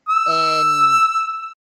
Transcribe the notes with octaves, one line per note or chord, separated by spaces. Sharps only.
E6